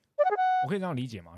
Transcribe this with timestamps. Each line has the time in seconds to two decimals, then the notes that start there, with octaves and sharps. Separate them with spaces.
0.19 D5
0.25 F#5
0.31 G#4
0.37 F#5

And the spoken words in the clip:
我可以这样理解嘛？